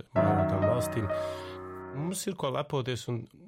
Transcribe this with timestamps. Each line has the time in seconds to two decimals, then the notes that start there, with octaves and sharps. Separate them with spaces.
0.16 F#2 D#3 F#3 E5
0.27 F#5
0.38 E5
0.62 D#5
1.10 D#5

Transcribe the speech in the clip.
vairākām valstīm. Mums ir ko lepoties, un